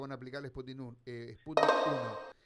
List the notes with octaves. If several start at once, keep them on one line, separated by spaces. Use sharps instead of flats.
D#5
D#4
C5